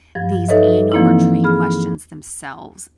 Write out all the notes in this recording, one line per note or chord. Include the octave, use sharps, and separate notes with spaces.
G2 F3 F#3 G#6
D#4 A4 B4 C#5 D#5 E5
E3 F3 A#3 C4 D#4 E4
G#4 B5 F6